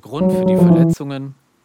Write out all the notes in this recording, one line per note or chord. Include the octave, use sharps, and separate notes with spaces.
F#3
F#3
F#3
F3
E3